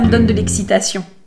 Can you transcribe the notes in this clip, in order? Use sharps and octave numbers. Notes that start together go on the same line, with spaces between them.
F2 A2 C3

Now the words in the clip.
me donne de l'excitation.